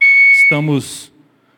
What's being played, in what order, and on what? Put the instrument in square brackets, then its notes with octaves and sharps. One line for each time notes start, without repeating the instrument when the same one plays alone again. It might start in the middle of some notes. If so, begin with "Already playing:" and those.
[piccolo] C#7